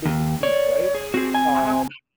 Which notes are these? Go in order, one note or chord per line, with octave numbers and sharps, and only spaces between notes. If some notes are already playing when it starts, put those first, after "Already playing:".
D#2
C#5 D5
G#4
C4 F#4 G#4
G#5